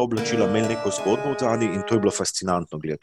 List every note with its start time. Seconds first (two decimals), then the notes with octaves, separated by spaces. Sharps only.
0.17 D3 A#3 D4
0.64 E5
0.98 G#3 G#5